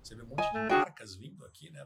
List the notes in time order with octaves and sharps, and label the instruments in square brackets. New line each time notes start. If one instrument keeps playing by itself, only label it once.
[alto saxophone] D#5 [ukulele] G#5
[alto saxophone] A3
[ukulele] D4 G#4 G5 [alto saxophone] F#4